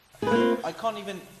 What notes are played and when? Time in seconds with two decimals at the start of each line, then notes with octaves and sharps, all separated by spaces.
0.22 G#4
0.27 B4
0.31 A#3
0.35 F4
0.40 C4